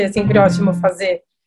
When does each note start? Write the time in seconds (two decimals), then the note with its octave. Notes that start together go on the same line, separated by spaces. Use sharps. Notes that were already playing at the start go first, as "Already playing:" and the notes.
0.18 G#3
0.26 C3
0.35 D4
0.44 F3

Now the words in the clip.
É sempre ótimo fazer